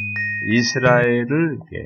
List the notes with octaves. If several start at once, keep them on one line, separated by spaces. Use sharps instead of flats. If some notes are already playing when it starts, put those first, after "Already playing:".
Already playing: G#2 D#7
A#6
A#6
C#3 E3 C#7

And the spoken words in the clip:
이스라엘을